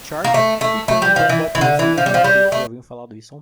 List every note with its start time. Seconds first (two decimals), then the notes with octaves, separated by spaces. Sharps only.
0.24 A#3
0.34 A3
0.61 A3
0.88 A3
1.02 G3
1.16 F3
1.29 E3
1.55 E3
1.61 D3
1.79 E3
1.98 F3
2.06 G3
2.14 F3
2.24 G3
2.52 A3